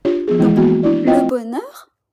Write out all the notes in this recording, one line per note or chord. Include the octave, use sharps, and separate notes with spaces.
D4 F4 G4 C#5
F3 B3 G#4
E3 G#3 E4
E3 A#3 B3 F#4
D4 E4 D5
C4 E4 F4 C5 D#5 G5